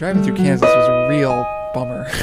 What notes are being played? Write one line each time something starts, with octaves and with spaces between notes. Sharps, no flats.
G3 A3
F#3
E4 B4 D5 D#5
G#5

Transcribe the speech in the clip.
driving through Kansas was a real bummer.